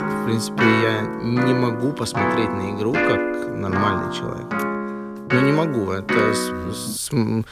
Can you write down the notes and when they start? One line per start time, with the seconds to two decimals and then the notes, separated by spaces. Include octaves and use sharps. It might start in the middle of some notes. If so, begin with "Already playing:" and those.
Already playing: D#3 G#3 C#4 F#4
0.58 C#3 E3 A3 C#4 F#4
1.36 D#3 F#3 B3 D4 F4
2.15 A#2 F#3 B3 E4 A4
2.94 B3 D4 F4 G#4 C5
3.72 C3 F3 A#3 D4
4.51 G#3 C#4 F4
5.30 G#3 C#4 F#4 A4 C#5
6.09 F#3 B3 D#4 F#4